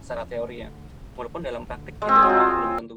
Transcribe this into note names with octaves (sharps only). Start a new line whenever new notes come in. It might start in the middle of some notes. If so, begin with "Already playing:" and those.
G#3
C4
G#4
F#3
F4